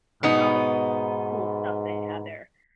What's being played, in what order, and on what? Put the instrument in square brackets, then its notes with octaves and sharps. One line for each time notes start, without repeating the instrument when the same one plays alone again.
[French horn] G#2 [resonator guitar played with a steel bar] B2 B3 D#4